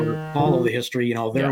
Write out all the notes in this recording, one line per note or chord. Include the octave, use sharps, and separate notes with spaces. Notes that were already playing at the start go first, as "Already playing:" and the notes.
Already playing: D#3
D#3
F3